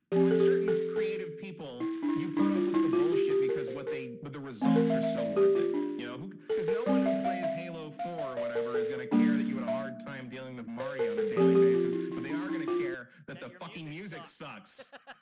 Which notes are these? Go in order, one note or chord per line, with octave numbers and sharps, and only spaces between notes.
F3 C4 G4
A4
G4
A4
A4
E4
D4
E4
G3 D4 E4
F4
E4
F4
G4
G4
A#4
C5
A#4
E3 A3 C4
A#4
E5
E5
D5
G4
F4
D4
A4
A#4
G3 C4 D5
E5
F5
E5
F5
E5
D5
A#4
A4
G3 A#3 D4
E5
C5
A#4
A4
F3 C4 G4
G4
F4
E4
E4
D4
E4
F4